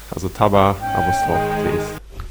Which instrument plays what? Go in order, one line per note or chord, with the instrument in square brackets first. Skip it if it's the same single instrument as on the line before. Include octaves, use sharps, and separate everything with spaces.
[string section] G#2 C#4 [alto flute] G5
[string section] G#2 D#3 G#3